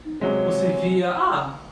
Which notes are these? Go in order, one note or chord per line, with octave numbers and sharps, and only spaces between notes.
D#4
C3 F#3 G#3 C#5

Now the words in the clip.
você via, ah,